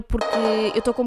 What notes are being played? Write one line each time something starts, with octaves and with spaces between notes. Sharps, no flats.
D#5
D#5
D#5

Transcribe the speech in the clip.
porque eu estou com um